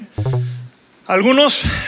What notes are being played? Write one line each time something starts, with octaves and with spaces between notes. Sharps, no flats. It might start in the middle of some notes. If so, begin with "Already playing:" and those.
G#2
C3
B2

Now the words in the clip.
Algunos